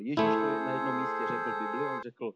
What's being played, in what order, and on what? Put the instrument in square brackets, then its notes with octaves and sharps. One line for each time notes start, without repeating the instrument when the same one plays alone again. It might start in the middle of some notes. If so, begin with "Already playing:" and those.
[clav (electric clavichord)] A3 E4 [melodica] G#4 A4 C5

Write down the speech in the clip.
Ježíš to na jednom místě řekl v Bibli, on řekl,